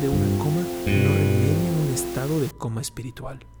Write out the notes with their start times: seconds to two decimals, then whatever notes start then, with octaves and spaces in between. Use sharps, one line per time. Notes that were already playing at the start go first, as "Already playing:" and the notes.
Already playing: F3 A3 C4 F4
0.12 G2
0.86 G2